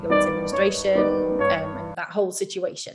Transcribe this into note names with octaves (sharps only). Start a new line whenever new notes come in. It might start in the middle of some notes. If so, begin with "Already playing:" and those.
Already playing: G2
D#3 G3 B3 D#4 D5
G2 C#5
D#3 G3 B3 D#4 D5
G2 C#5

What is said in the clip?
go into administration um, and that whole situation.